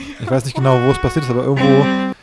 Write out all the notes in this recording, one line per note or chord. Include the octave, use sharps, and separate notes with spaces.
F#4
G3 C4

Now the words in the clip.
Ich weiß nicht genau, wo es passiert ist, aber irgendwo,